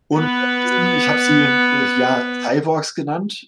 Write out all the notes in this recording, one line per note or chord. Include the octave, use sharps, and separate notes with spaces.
B3 B4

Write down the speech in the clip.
Und bei diesen, ich habe sie ja Cyborgs genannt.